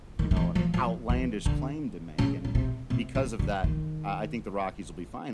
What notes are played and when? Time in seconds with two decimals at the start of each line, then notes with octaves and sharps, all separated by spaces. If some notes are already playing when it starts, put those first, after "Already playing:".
0.19 D#3
0.31 D#3
0.36 E3
0.55 F3
0.74 F3
1.09 E3
1.46 D3
2.18 C#3
2.44 C#3
2.55 C3
2.90 C3
3.15 C#3
3.39 D3
3.64 D#3